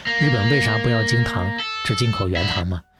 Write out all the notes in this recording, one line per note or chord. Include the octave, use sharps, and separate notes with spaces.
A#3
A4
D3 E4